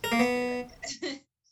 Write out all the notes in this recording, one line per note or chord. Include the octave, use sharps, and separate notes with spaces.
A#4
A#3
B3